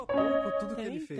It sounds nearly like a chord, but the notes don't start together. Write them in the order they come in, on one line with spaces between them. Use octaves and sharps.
C#5 C#4 D#5